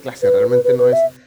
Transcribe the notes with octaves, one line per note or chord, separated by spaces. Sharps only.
B4
B4
B4
B4
E5